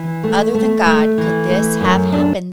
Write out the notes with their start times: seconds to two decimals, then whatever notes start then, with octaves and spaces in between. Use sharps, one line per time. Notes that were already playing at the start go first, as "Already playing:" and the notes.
Already playing: E3
0.24 A3
0.54 A3
0.86 A3
1.18 E3
1.50 A3
1.81 F#2
2.12 D4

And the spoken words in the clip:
other than God, could this have happened?